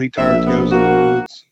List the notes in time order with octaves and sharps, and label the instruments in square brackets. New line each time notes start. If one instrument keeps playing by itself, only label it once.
[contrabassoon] A#1 [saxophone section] E5
[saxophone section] B3
A#3 F#4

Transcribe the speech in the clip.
He turns, goes in the woods.